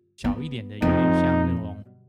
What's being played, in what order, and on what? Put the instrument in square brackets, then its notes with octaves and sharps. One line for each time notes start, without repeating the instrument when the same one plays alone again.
[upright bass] B3
[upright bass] F2 [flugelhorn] D#4